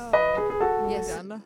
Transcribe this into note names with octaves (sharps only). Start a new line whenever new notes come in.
B4 D#5
G#4 B4
G#4
F#4 A4